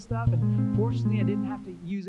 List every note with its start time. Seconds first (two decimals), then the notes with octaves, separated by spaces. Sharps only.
0.11 A#2
0.26 A#2
0.42 G#3
0.58 C4
0.74 A#2
0.90 A#2
1.05 G#3
1.21 C4